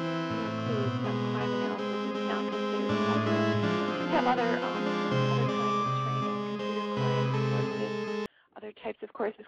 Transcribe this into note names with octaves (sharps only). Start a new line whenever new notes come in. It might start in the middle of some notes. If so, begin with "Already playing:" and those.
Already playing: E3 C4
A2
B2
G#3
G#3 B3
G#3 C4
G#3 C4
G#3 C4
A2 D4
G#3 E4
F3 D4
C4
F3
B3
F3 B3
C4
G#3
D4
C3 C5
G#3 D5
C3
G#3
G#3 C5
C3 B4
G#3 A4
G#3
G#3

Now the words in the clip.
do include some crime analysis. It's not considered separate. But do you have other um, other kinds of training, computer crime courses, other types of courses.